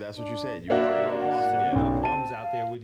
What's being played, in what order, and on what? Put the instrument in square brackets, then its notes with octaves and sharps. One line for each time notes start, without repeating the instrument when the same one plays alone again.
[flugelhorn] D4
[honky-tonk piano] A#3 D4 F#4 [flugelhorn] E5
[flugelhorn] F#5
[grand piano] B1 C#4
[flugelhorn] C4 [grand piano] A5 D#7
[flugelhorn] F5